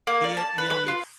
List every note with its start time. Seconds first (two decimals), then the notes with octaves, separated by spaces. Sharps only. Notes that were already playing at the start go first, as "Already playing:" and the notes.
0.07 A#3
0.24 D5
0.37 A5
0.58 B4
0.70 B4
0.88 F4